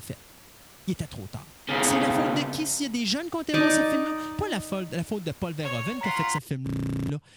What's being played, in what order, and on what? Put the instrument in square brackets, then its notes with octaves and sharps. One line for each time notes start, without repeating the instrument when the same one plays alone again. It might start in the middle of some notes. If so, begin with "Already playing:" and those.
[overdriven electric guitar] B1 C#3
[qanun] D#4 D5
[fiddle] C#5
[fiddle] F4 F#5 [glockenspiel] A#5 B6 C7